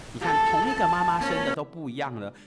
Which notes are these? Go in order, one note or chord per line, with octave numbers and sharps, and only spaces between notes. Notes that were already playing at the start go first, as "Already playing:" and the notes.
A4
A5
A#3 C#4